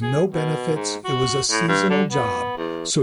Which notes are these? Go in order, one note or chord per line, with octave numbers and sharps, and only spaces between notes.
G#4
B2
G#2
F#4
A2
G2
D3
B3
E2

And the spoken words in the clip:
no benefits, it was a seasonal job, so